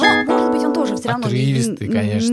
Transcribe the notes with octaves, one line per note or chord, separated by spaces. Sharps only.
B3 D#4 G#4 G#6 A6 C7
B3 D#4 A4 B4 C#5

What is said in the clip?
но может быть он тоже все равно не, конечно.